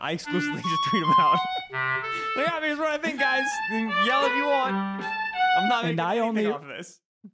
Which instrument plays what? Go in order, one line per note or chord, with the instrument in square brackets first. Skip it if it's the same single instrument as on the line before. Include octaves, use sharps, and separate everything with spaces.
[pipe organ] D4
C#6
C6
F#5
C3
A4
[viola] G#5
A5
D5
B4
G3
A5
F#5